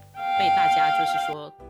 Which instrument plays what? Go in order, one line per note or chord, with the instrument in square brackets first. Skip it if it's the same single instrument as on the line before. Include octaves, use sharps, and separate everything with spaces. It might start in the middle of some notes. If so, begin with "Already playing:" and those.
[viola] F5 G5